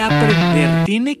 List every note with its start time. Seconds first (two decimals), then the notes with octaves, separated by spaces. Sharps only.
0.10 D3
0.30 E3
0.41 F3
0.52 E3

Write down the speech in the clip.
aprender, tiene